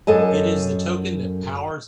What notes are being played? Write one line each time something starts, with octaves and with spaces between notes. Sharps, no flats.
F#2 A4 D#5 G#5